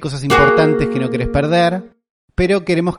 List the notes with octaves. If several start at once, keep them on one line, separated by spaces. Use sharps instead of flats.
A#3 F#4 G#4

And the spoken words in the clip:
cosas importantes que no querés perder, pero queremos